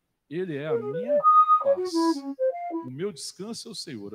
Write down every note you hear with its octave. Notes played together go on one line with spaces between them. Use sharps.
A#4
G#4
B4
D5
D#6
C#5
F#4
E4
C#4
C5
F5
E4